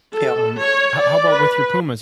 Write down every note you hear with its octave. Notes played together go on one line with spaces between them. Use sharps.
A4
C#5
D5
B4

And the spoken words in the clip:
Yeah. Um, how about with your Pumas?